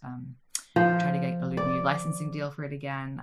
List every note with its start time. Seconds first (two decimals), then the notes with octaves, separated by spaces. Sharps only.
0.76 F3
1.57 D5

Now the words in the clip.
Um, try to get a new licensing deal for it again.